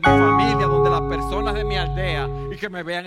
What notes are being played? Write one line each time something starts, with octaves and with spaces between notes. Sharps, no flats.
G#1 C#3 G#4 F#5 C#6